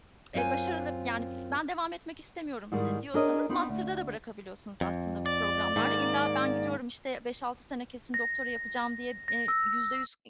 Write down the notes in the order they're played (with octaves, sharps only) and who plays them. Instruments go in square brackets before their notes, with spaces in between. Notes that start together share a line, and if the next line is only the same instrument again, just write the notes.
[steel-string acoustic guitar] F#2 C4 F4 G#5
[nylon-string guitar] G#2 D#3 G3 G#3
D4 G#4 A#4 C#5 D#5
B3 C4 D#4 B4
D2
[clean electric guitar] F2
[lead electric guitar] D5
[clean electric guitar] G#2 D#3 A#3
[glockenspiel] A#6
A#6
E6